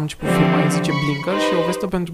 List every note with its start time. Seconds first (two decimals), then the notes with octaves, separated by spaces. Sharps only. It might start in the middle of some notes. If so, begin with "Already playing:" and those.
0.24 D3 E3 F3 G3 C4
0.88 B5 C#6 C#7
1.29 D#4 G4 B4 C5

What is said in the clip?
început firma, îi zice Blinker și e o vestă pentru